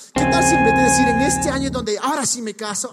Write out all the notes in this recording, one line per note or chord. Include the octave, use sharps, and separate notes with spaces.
D#1 A#1 C#3 C4 G#5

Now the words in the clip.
¿Qué tal si en vez de decir en este año donde ahora sí me caso,